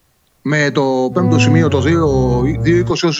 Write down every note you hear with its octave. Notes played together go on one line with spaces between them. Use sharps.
A2 B3
F#2 C#3
C2 C3
A#2